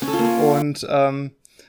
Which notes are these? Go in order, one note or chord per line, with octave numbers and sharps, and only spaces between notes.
C#4
A4
F4
A#3
C#4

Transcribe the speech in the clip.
Und ähm,